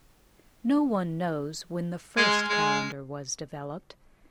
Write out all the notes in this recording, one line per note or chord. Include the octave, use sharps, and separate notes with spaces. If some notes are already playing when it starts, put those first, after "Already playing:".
G#3 G#5 C6 F6
G#3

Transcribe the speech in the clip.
No one knows when the first calendar was developed,